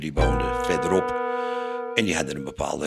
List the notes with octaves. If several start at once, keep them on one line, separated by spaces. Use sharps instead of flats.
A1 A#2 B3 A#4 G5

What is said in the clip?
die woonden verderop. En die hadden een bepaalde